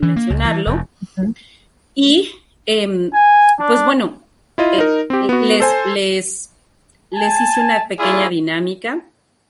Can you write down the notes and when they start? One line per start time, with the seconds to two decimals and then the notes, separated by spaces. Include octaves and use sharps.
0.03 E3
0.16 A#3
0.30 C#2
0.45 E3
0.66 F1
3.14 G#5
3.60 D4
4.58 E4 F4 D#5
4.78 D#4 A#4
5.10 C4 G4
5.29 B3 F#4
5.60 A4 C5 G#5
7.15 G#5 A5
7.99 A#3 E4 F4 G#4 C#5 D5